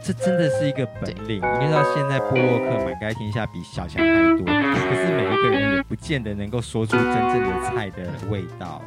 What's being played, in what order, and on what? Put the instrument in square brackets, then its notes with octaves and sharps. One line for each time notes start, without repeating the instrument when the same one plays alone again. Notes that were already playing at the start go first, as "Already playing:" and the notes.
[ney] C5
[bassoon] B2 [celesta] G#5 F#6 C#7
[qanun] C#5 [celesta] B5 D#6 G6
[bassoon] G#2
[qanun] C3 D#4 B4 [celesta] D7
[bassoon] E4
[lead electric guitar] E4
D4
C#3
F#2
G4
C#4
[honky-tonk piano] B3 F6 [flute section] F#4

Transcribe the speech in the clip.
这真的是一个本领。你知道现在布洛克满街天下比小强还多，可是每一个人也不见得能够说出真正的菜的味道。